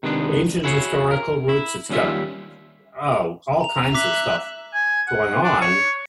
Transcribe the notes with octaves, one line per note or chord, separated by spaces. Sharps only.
C3 D#3 G#3 B3 C#4 D4
E4 F#4 G#4 C5 C#5
A#4
E4
D#2 G3 C#4 F4 E5
A#5 F7
E5 D6 F#6 B6
G#5
F#5
D4
C#5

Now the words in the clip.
ancient historical roots. It's got oh all kinds of stuff going on.